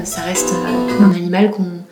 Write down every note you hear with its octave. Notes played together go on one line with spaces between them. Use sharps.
E5 F#5
F3 B3 D#4 G4 B5
C3 F3 B3 F4 A4
A3 D#4 F4 F#4 B4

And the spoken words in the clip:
Ça reste un animal